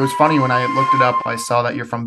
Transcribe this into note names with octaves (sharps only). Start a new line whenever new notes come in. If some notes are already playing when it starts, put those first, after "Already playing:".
B5
C#6
C6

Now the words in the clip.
was funny when I looked it up, I saw that you're from